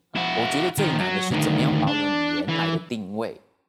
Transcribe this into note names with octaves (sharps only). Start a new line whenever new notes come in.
E4 F#4
D#3 F3
F#3
D2 D#3
D4
E3